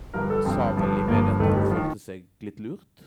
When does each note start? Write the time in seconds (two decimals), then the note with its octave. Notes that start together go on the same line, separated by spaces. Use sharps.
0.14 G1 G2 F3 A#4
0.30 A4
0.45 G1 G2 F3 C4
0.77 G1 G2 F3
1.08 G1 G2 F3 A#3
1.40 G1 F2 D#3 A3
1.55 G3
1.71 F3
1.76 D#3